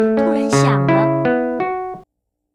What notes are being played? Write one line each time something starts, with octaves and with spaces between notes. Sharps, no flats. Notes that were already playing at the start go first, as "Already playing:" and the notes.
Already playing: A3
C#4
C#3
E4
B3
F#4